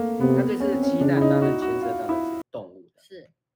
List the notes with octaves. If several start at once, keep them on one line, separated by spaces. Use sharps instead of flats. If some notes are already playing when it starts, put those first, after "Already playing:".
Already playing: A3 A#3
C3 B3
C#4
C4
C#4
C#3 D4
E4
D#4
F#4
F#4
F4
E4